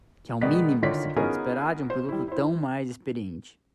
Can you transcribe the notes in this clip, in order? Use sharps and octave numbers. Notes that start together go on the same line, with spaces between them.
B2 D#3 G#3 B3 D5 B6
D3 D#3 F4 C#5 D5 B6
B3 C#4 D#4 F4 G#4 A#4
C5
G3 E4
E4 C5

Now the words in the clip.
que é o mínimo que se pode esperar de um piloto tão mais experiente.